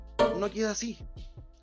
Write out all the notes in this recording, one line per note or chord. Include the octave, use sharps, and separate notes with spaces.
A3 A#4 D5